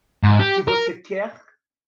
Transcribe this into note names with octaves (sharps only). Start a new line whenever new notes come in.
G#2
G4
A#4